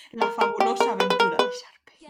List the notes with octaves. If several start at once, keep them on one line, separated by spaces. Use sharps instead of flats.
A#4
A#4
G4
A#4
B4
B4
A#4
B4